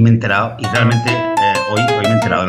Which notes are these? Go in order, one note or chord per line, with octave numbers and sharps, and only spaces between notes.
F#4
B2
G#5
E4
A5
C5
F5
G#4
E5
A#3